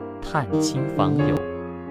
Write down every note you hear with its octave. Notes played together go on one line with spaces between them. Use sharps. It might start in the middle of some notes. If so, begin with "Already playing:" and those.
D#3
D3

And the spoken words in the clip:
探亲访友，